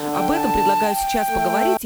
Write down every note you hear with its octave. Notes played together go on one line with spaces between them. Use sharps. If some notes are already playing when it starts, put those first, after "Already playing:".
Already playing: D3
G5
A5
G5
A3